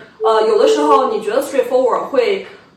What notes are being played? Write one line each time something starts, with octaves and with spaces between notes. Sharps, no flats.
A4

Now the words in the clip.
呃，有的时候你觉得 straightforward 会